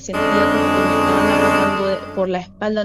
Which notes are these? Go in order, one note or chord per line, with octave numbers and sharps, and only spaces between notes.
F2 D3 G#3 C#4 D4